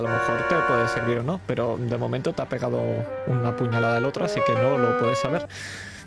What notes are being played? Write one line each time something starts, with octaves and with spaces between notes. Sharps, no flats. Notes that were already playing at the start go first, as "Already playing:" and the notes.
F4 F#4 A#4 C#5 D5 F#5
D4
C4
B3
A#4
G#3
C#5
C4
B3
C#5
D4